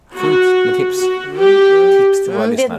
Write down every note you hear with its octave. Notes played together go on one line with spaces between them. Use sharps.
F#4
F#4
G4